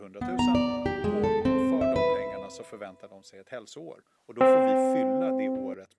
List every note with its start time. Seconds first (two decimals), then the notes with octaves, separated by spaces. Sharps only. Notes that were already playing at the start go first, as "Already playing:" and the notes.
0.21 B3
0.39 A#5
0.55 D5
0.86 G4
1.04 G#3
1.24 A4
1.45 C4
1.81 E5
1.96 B4
4.41 C4